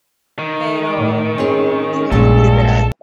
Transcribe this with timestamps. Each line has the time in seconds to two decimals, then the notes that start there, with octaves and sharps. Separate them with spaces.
0.39 D#3
0.97 A2
1.38 C4 C#4 G#4 C#5
2.12 A#1 G2 A#2 G#3 A4